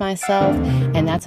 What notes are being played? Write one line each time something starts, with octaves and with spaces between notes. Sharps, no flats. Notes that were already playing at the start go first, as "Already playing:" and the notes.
F5 F#5 E6 A6 D7
G#2 D3 E3 A3 C4 D4
D#2
C3
D#3
G2 G#3